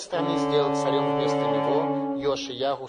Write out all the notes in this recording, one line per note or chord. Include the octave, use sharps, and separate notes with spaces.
D3 C#4